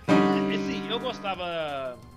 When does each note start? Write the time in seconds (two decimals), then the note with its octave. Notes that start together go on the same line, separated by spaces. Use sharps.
0.08 D3 G3 C#4 D#4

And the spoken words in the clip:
É, assim, eu gostava.